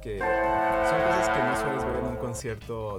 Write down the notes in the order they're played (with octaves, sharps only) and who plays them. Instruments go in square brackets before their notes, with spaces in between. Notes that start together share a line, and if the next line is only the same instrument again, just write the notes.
[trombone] A2 [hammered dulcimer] C5 A5 [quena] F#5